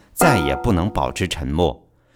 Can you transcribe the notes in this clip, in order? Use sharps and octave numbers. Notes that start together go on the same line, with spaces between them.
F4 B4 F#5 A5 A#5 D#6